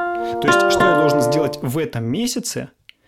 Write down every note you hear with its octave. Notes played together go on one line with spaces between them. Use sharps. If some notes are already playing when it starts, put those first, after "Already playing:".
Already playing: F4
A#3
G3 F4
D3 F4